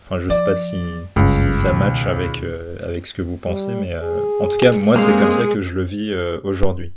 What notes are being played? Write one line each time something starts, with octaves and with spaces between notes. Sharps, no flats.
F3 D5
F#1 C#2 G2
D#2 B2
G3
G#4
G2 G#3 A#3 C4 G#4 F5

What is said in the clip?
Enfin, je sais pas si, si ça match avec, euh, avec ce que vous pensez, mais en tout cas, moi, c'est comme ça que je le vis aujourd'hui.